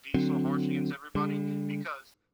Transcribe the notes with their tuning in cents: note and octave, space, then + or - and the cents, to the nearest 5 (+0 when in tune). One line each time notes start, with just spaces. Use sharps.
D3 +0 F#3 -5 C4 +0
D3 -25 G3 +30